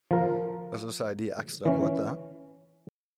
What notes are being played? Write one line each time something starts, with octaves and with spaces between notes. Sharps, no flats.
F3 A#4
E3 C#4